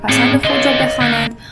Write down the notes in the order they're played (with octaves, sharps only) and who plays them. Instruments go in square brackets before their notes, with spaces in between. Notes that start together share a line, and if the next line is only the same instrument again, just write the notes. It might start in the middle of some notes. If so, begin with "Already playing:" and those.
[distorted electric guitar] A2 [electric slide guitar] C4 G#4
[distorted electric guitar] D3 C6 [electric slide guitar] C#5 D#5
[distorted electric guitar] D2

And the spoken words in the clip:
پسند خود را بخوانند،